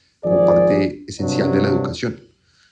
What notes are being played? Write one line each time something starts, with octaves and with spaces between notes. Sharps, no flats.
G#1 F3 G#4 D5
G2 C3 F#3 D4